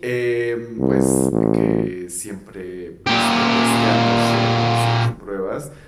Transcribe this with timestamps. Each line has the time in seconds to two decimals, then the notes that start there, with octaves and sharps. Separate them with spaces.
0.79 C2
1.31 A1
3.07 A#2 G4